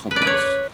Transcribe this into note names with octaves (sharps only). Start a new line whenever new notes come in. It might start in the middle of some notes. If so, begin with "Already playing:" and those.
B4
D5
B4
C#5